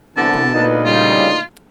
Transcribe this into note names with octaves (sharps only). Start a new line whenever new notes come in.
C2 D3 E3 B3 A5
D2 A#2 D#4 B4
C#3 G3 F4